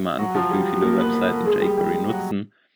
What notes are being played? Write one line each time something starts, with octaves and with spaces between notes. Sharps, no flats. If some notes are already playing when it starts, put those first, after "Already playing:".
F#3 F#4
F3 F4
G3 G4
A#3 A#4
B3 B4
B3 B4
A4
A#3 A#4
G#3 G#4
G3 G4
G3 G4
G3 G4
F#3 F#4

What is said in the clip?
mal anguckt, wie viele Webseiten jQuery nutzen.